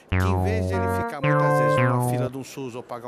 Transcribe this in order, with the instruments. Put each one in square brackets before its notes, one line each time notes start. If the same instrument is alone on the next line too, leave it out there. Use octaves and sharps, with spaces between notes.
[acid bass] F#2
[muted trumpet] A#3
[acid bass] D3 [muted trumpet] C5
[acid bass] B2